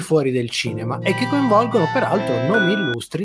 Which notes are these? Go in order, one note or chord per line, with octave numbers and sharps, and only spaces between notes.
A#2 D#3 F3
G4 B5
A4 F#5
C4 E4
D#4 G4 F#6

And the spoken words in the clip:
fuori del cinema e che coinvolgono peraltro nomi illustri